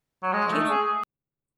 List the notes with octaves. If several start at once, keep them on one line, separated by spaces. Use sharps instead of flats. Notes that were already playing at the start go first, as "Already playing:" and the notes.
F#3
G#3
A3
G#4